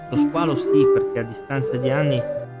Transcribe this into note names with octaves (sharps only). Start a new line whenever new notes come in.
D4
E4
E4
F#4
G4
A4
B4
C#5
D5
D5